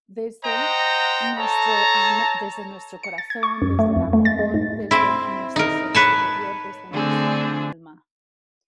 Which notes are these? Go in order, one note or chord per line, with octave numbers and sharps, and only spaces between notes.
C5 D#5 F#5 G5 A#5
A4 C#5 A5 A#5
C#7
A6
G#6
C#6
F#2
A3
F2
A3
A6
G#3
G#2
C4 E4
D#4 A#4
B4 C#5 A5
D3 A3 C4 D4 G#4